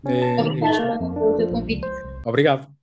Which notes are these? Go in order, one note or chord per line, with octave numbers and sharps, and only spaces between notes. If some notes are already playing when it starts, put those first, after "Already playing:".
C#4
A5
D#3
D#4
A#3
F2
D4
F3
A#1
C#2
C5
C2